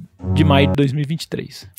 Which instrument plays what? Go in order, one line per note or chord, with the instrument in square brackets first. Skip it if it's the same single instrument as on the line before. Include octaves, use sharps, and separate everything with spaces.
[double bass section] F#2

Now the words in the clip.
de maio de 2023.